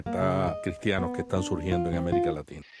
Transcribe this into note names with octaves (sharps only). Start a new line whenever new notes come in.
A#3
C#3
D#5
B3
D4
F4
C4
F4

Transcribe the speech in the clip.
está cristianos que están surgiendo en América Latina?